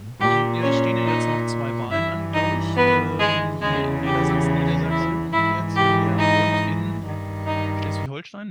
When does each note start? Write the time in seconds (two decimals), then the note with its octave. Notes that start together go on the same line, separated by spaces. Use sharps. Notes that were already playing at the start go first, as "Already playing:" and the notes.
0.20 A#2 G4
0.62 C#4 C#5
1.05 D#4 D#5
1.90 G2 E3 E4 E5
2.33 D#4 D#5
2.76 B3 B4
3.18 G#3 G#4
3.61 E2 C#3 E3 G#3 G#4
4.04 G4
4.89 E4
5.32 G#2 E3 E4
5.75 G4
6.17 D#4 D#5
7.03 G2 D#3
7.46 D#4 D#5